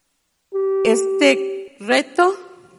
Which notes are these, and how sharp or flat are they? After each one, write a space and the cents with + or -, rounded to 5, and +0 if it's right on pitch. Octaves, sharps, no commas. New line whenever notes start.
G4 -20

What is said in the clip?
este reto